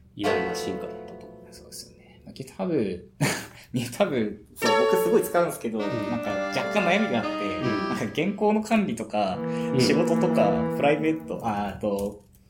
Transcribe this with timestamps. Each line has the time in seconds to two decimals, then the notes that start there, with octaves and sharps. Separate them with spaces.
0.24 F3 F#3 A3 B3 E4
4.62 A4 C#5
5.79 D4 D#4
6.24 G3 G4 D5 F5
6.63 A3
7.23 D#4 G#4
7.62 G3 E4 G4
9.31 E3 A#3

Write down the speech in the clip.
偉大な進化だったと思うんそうですよね。まあ GitHub、GitHub、そう、僕すごい使うんですけど、うんなんか若干悩みがあって、うんなんか原稿の管理とか、うん仕事とか、プライベート、ああと、